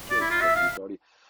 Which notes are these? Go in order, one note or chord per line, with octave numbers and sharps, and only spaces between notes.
D5
E4
F4
E5
F5